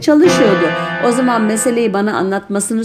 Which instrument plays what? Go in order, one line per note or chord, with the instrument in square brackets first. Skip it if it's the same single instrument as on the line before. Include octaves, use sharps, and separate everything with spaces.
[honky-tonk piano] E3 F3 C4